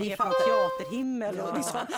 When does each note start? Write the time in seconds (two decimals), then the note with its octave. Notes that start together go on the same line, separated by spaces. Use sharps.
0.19 D#6
0.24 G5
0.29 C5